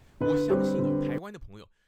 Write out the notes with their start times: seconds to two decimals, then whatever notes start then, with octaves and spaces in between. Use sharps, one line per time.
0.20 D3 B4
0.50 G3 C4
0.79 D3